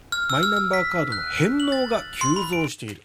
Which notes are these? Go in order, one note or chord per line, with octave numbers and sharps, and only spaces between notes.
F6
E6
F6
F6
B6
F#6
F#7
A6
C6
B5
D7